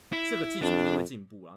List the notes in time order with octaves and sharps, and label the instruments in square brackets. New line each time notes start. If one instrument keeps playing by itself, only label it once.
[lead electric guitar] E4
[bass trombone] F2 [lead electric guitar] D4